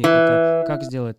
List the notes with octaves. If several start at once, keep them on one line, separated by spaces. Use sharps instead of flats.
E3